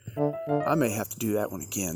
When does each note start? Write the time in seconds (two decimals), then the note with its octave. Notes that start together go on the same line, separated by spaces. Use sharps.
0.17 D3 E5
0.33 E5
0.48 D3 F5
0.60 D#5
0.65 D5